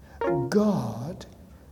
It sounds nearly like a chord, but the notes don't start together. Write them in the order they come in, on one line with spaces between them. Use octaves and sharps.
A#4 C#4 F4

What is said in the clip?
God